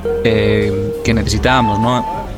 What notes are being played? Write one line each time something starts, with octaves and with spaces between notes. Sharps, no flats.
A#4
C#2
A5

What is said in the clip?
eh, que necesitábamos, ¿no?